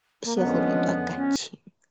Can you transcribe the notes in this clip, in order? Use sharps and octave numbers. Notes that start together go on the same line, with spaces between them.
A#3
F2 D3 F3 G#3 B3 C#4
C#4